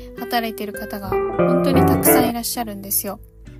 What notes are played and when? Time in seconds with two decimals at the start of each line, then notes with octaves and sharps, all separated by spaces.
1.12 G4
1.39 F3 D5 D#5
1.74 F#2 E3 F#4 G4
2.06 D4 E4 A4 F5 F#5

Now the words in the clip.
働いてる方が本当にたくさんいらっしゃるんですよ。